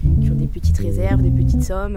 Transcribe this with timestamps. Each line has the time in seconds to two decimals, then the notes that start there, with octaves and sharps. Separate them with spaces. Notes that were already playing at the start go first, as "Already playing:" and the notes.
0.03 D2 C#3 E3
0.15 C#3 A3
0.64 E2
0.79 G2
1.11 E1 B1 B2 C4
1.50 C#2 D3 B3